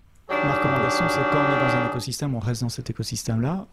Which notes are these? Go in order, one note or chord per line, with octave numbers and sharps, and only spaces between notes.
D#3 F#3 D4 G4 G#4